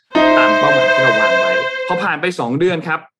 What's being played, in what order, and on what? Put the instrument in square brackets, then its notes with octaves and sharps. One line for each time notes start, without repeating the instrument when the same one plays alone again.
[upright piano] D#4 [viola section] C5 [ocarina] E5